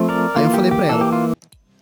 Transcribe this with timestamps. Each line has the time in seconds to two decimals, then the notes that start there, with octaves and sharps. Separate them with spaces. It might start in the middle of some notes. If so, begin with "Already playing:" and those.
Already playing: F3 A3 C4
0.09 A#4 D5
0.36 E3 A#3 F4
0.54 G4
0.71 G4
0.89 E3 A#3 A4
1.01 G4
1.12 F4